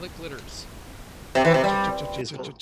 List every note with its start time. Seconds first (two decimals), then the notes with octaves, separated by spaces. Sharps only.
1.35 C3
1.45 E3
1.54 C3
1.64 G3